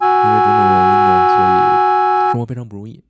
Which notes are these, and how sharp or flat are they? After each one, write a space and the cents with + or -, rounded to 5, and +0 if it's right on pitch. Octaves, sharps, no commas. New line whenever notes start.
F#4 +0 G#5 +0 E6 +0